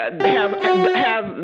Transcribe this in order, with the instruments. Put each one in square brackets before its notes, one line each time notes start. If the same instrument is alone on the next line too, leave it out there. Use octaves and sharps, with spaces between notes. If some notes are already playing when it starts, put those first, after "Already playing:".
[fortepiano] G4 G5
[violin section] F#4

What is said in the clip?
have have